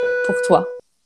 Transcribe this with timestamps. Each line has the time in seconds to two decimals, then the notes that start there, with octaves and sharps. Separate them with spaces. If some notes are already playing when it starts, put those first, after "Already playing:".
Already playing: B4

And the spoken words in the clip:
pour toi,